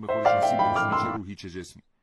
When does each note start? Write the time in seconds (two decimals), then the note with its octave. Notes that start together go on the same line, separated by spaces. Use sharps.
0.09 C5 E5
0.25 D5 F5
0.42 E5 G5
0.59 G5 B5
0.76 D6 F6
0.92 C6 E6